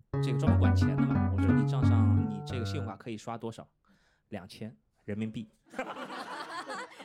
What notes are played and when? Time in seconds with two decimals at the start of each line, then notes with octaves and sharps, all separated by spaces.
0.14 C#3
0.47 F#2 F#3 A#3
0.64 G3 B3
0.81 C#3 B3 D4
0.98 A#3 C#4
1.11 C#4
1.15 F#2 G3 B3
1.38 C#4
1.48 C#3 B3 D4
1.82 G2 A#3 C#4
2.17 D3
2.50 G2